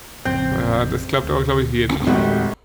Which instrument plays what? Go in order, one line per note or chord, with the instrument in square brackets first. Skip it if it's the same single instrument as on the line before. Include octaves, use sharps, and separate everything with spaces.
[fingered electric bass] A1 F2 C#3 [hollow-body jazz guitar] C4 [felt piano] G6
[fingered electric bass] D2
[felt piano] G#1 [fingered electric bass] E2 A#2 C4 [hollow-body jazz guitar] G3 A3 F#4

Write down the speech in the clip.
Ja, das glaubt aber, glaube ich, jeder.